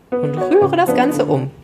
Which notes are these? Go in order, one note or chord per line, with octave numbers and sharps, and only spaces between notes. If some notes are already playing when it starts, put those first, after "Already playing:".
B3
F#4 C#5
C#3
F3 B3 D4
D3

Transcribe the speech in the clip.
und rühre das Ganze um.